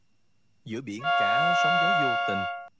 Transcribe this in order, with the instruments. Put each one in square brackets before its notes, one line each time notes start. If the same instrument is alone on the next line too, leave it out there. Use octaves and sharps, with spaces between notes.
[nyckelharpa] C#5 F5